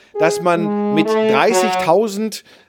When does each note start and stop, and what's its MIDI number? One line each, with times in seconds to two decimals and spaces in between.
0.16 0.40 68
0.55 1.01 56
1.05 1.34 57
1.50 1.81 54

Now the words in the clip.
dass man mit 30.000